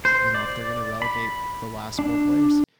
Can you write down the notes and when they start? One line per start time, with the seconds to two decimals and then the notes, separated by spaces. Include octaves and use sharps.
0.05 C5
0.34 D5
1.02 B5
1.99 D4